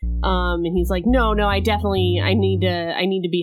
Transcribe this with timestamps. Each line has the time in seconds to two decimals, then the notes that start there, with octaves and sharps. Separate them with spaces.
0.02 A#1
0.77 B1
1.08 A1
1.51 E2
1.97 G2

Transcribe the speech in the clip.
um and he's like no no I definitely I need to I need to be